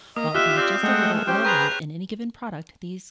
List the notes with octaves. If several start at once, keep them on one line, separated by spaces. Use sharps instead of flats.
A#3 D#5 D#6
F4 G4 E5 F6 F#6 E7
C4 D5
G#3 A3 D#5 F#5 G5
C#4 G4 C5 G5
G#4 B4 A#5 C#6 F#6 F7